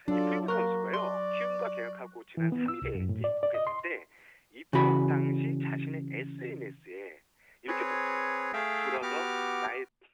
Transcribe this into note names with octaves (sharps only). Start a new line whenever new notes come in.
F#3 D4 F4 A4 D5
A#3 A#4 C#6 F#6 A#6
D5 C6
E3
B3
E6
C2
F#2
A2
D5
D5
D#5
C6
C#3 E3 F#4 B5
C4 G#4 B4 C#5
A3 G#4 E5 F5 G5
B3 F#4 G4 D6 F6